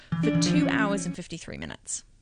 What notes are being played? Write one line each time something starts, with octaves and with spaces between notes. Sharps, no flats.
E3
D4
E3
F3
C#4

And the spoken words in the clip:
for two hours and 53 minutes.